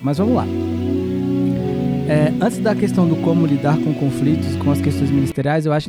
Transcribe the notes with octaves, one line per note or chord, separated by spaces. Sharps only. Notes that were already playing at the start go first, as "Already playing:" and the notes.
F#2 F#3 B3 E4
B2 F#3 C#4
E2 C#3 F#3 B3
B2 F#3 B3
A2 F#3 C#4 E4
B2 B3 E4
F#2 F#3 C#4 E4
E2 E3 A3 E4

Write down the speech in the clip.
Mas vamos lá. É, antes da questão do como lidar com conflitos, com as questões ministeriais, eu acho